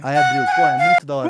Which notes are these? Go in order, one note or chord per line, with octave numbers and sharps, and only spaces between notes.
F#5
G#5
F#5
F5